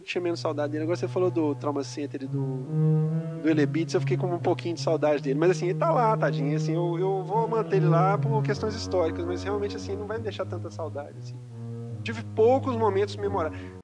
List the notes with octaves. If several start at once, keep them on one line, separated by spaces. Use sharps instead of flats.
B2
C#3
D#3
E3
C#3
C#3
B2
C#3
D#3
E3
D#3
C#3
F#2
F#2
G#2
G#2
G#2
B2
A#2
G#2
F#2